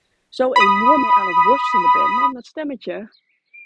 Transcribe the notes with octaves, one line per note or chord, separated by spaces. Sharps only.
B5 D#6